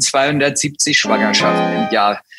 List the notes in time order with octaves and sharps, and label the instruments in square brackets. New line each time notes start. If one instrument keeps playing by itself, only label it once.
[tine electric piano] G#3 C4 [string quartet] A#3 D4 G4
[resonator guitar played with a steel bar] F3 G#3 [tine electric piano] B3 C#4 A6 [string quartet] G#4 D#5 G5